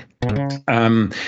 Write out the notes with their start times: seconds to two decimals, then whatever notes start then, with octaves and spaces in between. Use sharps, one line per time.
0.22 B2
0.29 G#2
0.36 C#3